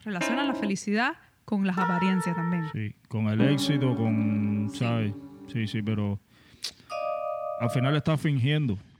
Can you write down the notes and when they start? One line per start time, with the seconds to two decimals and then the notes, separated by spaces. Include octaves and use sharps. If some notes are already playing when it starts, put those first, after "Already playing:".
0.21 C#4 D#4 E4 C5
1.77 A4 A#4
3.38 D3 G3 C#4
6.90 D5 D#5 F5 D6 D#6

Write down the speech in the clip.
Relaciona la felicidad con las apariencias también. Sí, con el éxito, con, ¿sabes? Sí, sí, pero al final estás fingiendo.